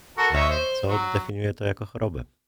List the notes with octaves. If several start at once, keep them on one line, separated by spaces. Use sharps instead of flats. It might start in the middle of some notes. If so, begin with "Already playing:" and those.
F#4 A4 A#4
C#5 D#5 E5
C5
F#3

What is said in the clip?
e, co definiuje to jako chorobę.